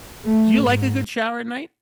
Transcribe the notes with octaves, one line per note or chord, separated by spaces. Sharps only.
A3
G#2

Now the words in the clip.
Do you like a good shower at night?